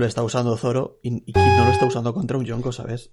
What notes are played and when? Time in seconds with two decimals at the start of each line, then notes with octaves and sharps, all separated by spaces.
1.36 F#2 G4 G#5